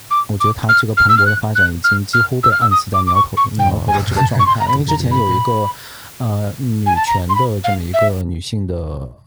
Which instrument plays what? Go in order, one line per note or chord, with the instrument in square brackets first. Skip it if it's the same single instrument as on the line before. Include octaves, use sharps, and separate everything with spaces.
[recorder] D6
D6
F6
F6
E6
F6
F#6
F#6
F6
F6
E6
F6
E6
D#6
D6
D6
C#6
C#6
G5
G#5
A5
C#6
C6
A#5
B5
A#5
B5
G#5
A5
A#5
C6
B5
F5
E5